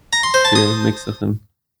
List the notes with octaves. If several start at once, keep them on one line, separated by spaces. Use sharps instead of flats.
A#5
C6
C5
A5
D#6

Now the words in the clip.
Cocktailmixerin.